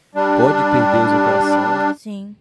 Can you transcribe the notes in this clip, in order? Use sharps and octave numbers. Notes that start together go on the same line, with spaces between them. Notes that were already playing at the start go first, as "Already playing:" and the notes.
G3 D4